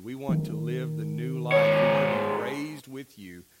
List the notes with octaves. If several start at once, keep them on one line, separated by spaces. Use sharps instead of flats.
D#3
G#2 C#5